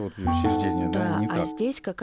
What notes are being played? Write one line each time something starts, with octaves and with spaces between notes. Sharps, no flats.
F2 B3 G5 C#6
D#4 A4 F#5 A5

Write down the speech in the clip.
вот учреждение, да? Да, не а так. здесь как